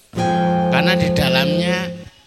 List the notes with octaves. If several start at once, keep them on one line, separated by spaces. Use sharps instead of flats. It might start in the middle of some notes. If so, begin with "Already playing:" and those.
F2 G#2 F3 G#4 G5 G#5